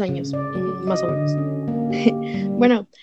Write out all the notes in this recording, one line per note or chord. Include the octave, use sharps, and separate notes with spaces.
C#3
D5
F#3
D#5
D3
C#4
A#3
G4
G3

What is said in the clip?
años, más o menos. bueno,